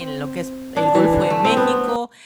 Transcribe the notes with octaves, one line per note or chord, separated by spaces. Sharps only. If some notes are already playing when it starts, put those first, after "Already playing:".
Already playing: C4
D4
E3
D3
A3
C4
B3